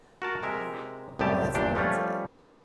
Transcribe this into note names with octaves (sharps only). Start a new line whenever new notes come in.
F#4 A#4 A5
C3 G#3 A#4 E5
C2 F#2 A2 C#3 G4 A5
G1 E2 A#2 D4 G4 G5
F3 G3 A3 C#4 F4